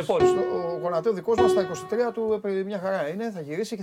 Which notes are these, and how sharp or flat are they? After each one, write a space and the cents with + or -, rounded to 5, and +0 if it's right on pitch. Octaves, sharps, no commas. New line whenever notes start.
F#4 -25
F#4 +0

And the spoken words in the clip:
Ντεπόλ. Στο- Ο Κονατέ ο δικός μας στα 23 του ε, μια χαρά είναι, θα γυρίσει και